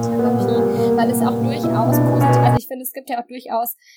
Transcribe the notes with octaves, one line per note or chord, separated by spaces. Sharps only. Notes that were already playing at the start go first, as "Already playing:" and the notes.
Already playing: A#2
A#2
B3
A#2
G3
A#3
A#2
A#2 A#3
A#2
A#2
A#2
B2 E4
B2
D4
B2
C#4
B2